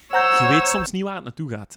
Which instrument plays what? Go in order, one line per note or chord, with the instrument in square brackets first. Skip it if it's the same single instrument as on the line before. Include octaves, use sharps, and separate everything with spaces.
[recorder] C5 [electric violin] C#5 E6 [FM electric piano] F#5 A#5 G6